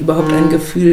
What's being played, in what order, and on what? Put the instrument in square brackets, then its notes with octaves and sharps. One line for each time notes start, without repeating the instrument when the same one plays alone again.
[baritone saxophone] D#3